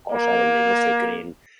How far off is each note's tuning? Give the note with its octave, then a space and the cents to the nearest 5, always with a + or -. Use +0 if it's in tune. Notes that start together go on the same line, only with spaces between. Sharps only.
A#3 +20